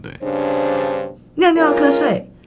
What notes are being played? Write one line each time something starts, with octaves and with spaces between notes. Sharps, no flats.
G2 C#3 D4 C5
G#3 C#4 F4 A#4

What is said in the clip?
对，尿尿瞌睡，